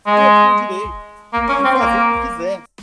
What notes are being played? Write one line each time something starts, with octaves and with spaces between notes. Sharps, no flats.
G#3
A#3
C#4
C4
A#3